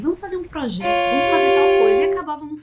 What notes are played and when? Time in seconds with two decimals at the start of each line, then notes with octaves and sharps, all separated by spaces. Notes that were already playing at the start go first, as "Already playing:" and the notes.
0.82 F4 C#5
1.26 G4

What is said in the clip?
vamos fazer um projeto, vamos fazer tal coisa, e acabávamos